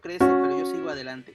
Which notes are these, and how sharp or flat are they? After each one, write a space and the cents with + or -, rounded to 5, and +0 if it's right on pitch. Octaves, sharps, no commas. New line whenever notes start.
C#4 +0 F#4 -15